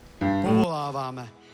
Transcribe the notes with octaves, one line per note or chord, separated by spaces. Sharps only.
G2
A2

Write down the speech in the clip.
Povoláváme